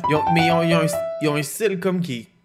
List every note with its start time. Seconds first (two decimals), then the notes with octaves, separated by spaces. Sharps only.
0.04 B5
0.15 A5
0.27 G5
0.39 F#5
0.50 E5
0.71 D5
0.93 E5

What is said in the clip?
Ils ont- mais ils ont, ils ont un, ils ont un style comme qui.